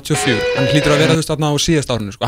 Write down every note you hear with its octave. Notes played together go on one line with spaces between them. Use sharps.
G#4 F#5
B4
C#5
E4 C5
C3